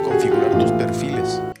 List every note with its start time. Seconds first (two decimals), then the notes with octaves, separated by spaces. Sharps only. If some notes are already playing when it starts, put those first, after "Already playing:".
Already playing: D#2 C#3 F3 G4 A4
0.10 F#4 G#4
0.22 F#4
0.31 F4 G4
0.52 A#1 A2 E3 F4
1.13 F#4